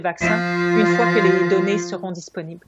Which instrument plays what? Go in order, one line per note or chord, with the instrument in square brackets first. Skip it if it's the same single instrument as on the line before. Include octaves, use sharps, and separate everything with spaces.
[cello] F3 F4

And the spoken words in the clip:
vaccins une fois que les données seront disponibles.